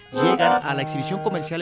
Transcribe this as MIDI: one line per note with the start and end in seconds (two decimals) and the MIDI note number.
0.15 0.33 52
0.15 0.33 59
0.15 0.33 60
0.15 0.33 68
0.15 0.33 69
0.15 0.33 72
0.39 0.57 59
0.39 0.57 70
0.39 0.57 72
0.39 0.57 74
0.39 0.57 77
0.39 0.57 78
0.59 1.46 51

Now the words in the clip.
llegan a la exhibición comercial